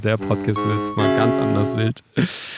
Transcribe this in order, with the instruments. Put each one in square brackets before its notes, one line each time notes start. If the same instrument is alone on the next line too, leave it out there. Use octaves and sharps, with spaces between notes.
[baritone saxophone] G2
[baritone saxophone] G#2 [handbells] C#6
[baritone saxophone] C#3 [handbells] F#4 E5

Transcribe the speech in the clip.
Der Podcast wird mal ganz anders wild.